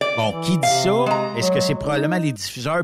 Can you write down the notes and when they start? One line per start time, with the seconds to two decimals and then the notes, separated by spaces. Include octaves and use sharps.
0.01 D5
0.27 E3
0.63 C3 F5
1.06 G#3 A#5
1.40 F#3
1.81 D#4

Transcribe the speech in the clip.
Bon, qui dit ça? Est-ce que c'est probablement les diffuseurs